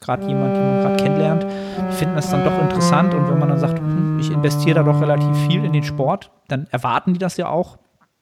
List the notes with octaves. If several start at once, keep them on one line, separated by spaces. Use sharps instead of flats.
G3
F#3
F#3
F3
E3
D#3
D3